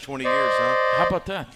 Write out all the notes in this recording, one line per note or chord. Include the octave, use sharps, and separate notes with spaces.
C5 D5 D#5